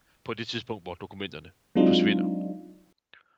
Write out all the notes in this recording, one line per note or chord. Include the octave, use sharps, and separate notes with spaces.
F#3 G#3 C4 D4 D#4 F4